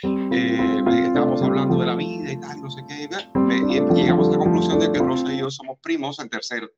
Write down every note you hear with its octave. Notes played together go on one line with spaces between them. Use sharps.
G3 C4
C4 F4
C4 F4
C4 F4
A3 D4
G3 C4
F3 A3
G3 C4
D4
F4
A3 D4
F3 A3
D3
F3
D3 G3
F3 A3
A3 D4
D4
C4 F4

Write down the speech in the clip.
eh, me- estábamos hablando de la vida y tal, y no sé qué, me- y llegamos a la conclusión de que Rosa y yo somos primos en tercer